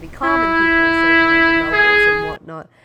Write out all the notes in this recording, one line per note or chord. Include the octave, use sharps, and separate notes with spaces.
E4
G#4